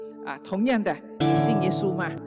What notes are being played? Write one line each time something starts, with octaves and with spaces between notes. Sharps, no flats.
D3 E3 G#5 D6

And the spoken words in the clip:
啊，同样的，你信耶稣吗？